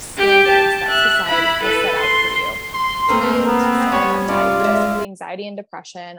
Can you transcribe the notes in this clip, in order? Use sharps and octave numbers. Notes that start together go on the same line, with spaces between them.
G4 G5
A5
E5 F#6
E4 B5
A4 B4
C6
C6
A3 A#3 C4 A#4 B4
B3
G3 C#4 C#5
C3 C#4 F4 D5
G#3 E5